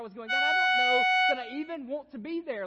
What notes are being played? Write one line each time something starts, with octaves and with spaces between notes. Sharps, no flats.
F#5